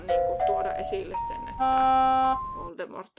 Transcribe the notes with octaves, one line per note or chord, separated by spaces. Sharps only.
B4 C5 F5
D5 E5 F#5
A#5
C4
C6